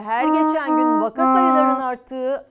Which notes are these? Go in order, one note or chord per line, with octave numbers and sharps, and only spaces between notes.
D#4
D#4
C4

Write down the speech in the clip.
her geçen gün vaka sayılarının arttığı